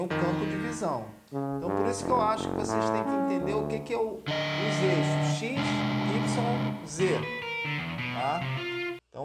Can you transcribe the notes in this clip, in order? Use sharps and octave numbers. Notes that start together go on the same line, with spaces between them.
F2 D#3
C#3
G2
F1
F#1
A2
C#4
D2
D3 D#5
C3 G#3 D4
D#2
B4
A#4
D3
E2
B2
F5
C3
F4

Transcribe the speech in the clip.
o um campo de visão. Então, por isso que eu acho que vocês têm que entender o que, que é o, os eixos X, Y, Z. Tá? Então,